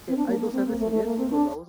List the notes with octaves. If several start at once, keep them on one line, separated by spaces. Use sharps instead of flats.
C4
D4
A#3
A#3
C4
A#3
A3
A3
A#3
C4
D4